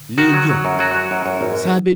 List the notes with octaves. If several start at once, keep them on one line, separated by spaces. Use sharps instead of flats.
D#3 F#4
F#3
F#3
F#2
F#3 F#4
F#3
F#2
F#2
G#1